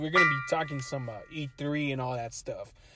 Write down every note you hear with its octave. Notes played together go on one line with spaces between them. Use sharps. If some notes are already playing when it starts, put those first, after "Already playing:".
D6 F6 A#6 B6 D7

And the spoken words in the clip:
We're gonna be talking some uh, E3 and all that stuff.